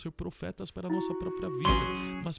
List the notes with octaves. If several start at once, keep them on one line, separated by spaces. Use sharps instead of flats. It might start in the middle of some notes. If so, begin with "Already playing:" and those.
E4 F#4
A1 F#3 C#4 G#4 C6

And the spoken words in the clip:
ser profetas para a nossa própria vida, mas